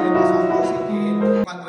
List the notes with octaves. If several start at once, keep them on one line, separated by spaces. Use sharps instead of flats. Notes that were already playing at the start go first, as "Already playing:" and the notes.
Already playing: F#3 D#4 F4
E4 F#4
E4 F#4
G#3
A#4 C5